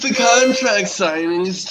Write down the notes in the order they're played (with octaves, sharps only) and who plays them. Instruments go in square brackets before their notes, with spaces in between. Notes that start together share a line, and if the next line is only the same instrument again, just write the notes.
[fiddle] C5